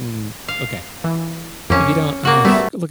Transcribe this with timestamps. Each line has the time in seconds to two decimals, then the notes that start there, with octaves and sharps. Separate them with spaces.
0.48 F5
1.04 E3
1.70 F2 A#3 C#4
2.25 A#3 F#4
2.45 G3 A3 B3 E5